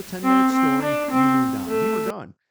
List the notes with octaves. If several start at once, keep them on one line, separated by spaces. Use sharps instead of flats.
C4
C4
D4
C4
A3